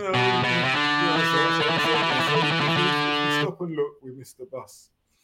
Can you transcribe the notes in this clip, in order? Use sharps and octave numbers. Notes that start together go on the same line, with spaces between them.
B2
B2
C3
D3
E3
D3
E3
D3
E3
D3
E3
D3
E3
D3
E3
D3
E3
D3
E3
D3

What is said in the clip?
know, yeah. you know. So, yeah. so, so, yeah. so, if we if we stop and look, we miss the bus.